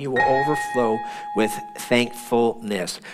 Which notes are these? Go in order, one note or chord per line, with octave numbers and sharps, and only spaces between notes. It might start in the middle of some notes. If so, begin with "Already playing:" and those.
G#5 A#6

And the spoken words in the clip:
you will overflow with thankfulness.